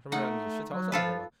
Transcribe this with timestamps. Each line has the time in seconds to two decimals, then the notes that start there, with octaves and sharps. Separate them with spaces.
0.12 A3 D#4 F#5
0.70 F#3
0.92 F3 F4 A4 B4